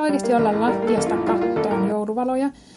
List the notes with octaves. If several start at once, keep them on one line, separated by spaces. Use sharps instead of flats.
G3
A#3
A1
A2
G3 A#4
A#3 A4
A1
F4
A2
G3 F4
A#3 F4
A1 A4
A2 A#4